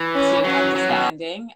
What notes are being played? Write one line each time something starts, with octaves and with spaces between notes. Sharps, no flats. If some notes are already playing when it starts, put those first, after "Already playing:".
Already playing: E3
C#4
F#3 C#4
F#3
B2